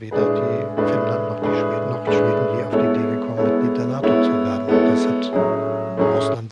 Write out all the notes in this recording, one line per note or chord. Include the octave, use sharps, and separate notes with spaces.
A2 G#3 D4 G#4 B4
A2 G#3 D4 G#4 B4
A2 G#3 D4 G#4 B4
A2 G#3 D4 G#4 B4
G#3 B3 E4 A4 C#5
G#3 B3 E4 A4 C#5
G#3 B3 E4 A4 C#5
G#3 B3 E4 A4 C#5
A2 F#3 C#4 G#4
A2 F#3 C#4 G#4